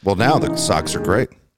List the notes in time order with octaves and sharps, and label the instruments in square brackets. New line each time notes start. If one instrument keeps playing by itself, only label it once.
[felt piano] C#3 [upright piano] E3
[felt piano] A2
[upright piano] D#4
[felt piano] B2
[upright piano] D#2 [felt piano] D#3
[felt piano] D#3
[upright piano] G#3
[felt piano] A2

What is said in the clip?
Well, now the Sox are great.